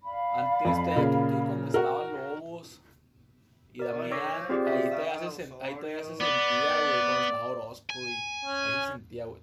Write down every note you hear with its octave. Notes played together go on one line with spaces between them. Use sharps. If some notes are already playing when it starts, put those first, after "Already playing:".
D5 F5 B5
F2
A#2 C#3 A#3
F#4 A#4
A#4 D5
C#5 C#6 D6 E6 A#6
C4 F4 G4 G#4 C5 D5
D5 E5
B3 D5
G#5
C#4